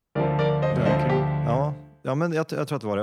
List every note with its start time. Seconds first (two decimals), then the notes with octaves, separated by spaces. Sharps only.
0.15 D2 D3 F3 A#4 D5
0.39 A#4 D5
0.62 C5 D#5
0.85 D2 D3 F3 C5 D#5
1.10 G4